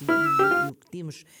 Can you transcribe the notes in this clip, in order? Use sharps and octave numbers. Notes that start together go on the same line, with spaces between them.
E4 F6
E6
G4 F6
F4